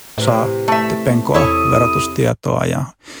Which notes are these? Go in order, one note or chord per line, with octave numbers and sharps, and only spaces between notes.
A2 C3 E3 C4
A3 E5
E2 E4 A4 C#5 D#6